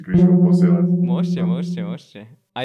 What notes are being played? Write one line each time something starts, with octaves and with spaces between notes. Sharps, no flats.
F3 F#3